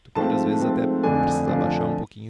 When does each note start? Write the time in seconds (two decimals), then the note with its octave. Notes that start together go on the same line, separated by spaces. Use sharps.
0.15 G#2 F3 A3 C4 A5
0.59 G#2 F3 A3 C4
1.03 F2 D3 F3 A3 D4 G#5
1.47 F2 D3 F3 A3 D4